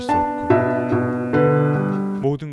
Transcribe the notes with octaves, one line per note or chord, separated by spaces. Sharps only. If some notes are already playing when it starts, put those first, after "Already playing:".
Already playing: B3
D4 A5
B2 E5
B2
D3 B4
G3